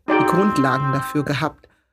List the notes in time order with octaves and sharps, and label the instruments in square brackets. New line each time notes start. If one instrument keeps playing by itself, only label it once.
[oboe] C4 [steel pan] D#4 D5 G5 [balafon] F#4 G#4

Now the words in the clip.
die Grundlagen dafür gehabt,